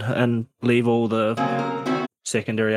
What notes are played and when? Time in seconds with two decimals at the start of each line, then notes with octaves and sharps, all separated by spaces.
1.37 C#3 F#3 A#3 C4
1.59 A#4
1.86 D#3 C4 E4 F#4